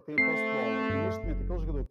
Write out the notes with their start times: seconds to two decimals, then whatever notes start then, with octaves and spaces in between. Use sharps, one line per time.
0.18 A3 C4 C7
0.90 G2
1.24 F#1